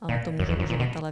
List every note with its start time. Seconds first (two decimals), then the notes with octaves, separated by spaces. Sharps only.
0.09 A#2
0.39 F#2
0.49 F2
0.59 F#2
0.70 A#2
0.80 B2